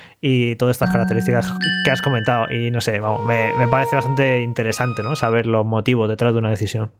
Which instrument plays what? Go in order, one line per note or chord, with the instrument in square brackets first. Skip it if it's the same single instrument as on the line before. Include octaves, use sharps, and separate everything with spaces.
[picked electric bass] F#3 [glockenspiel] G6
[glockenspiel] G6 A6 F#7
[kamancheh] A#4
D#6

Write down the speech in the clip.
y todas estas características que has comentado. Y no sé, vamos, me, parece bastante interesante, ¿no? Saber los motivos detrás de una decisión.